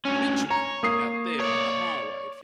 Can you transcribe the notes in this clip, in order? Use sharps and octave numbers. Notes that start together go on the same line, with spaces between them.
D2 C#4
C#5 A#5
A#3 D#6 C7
C#5 D5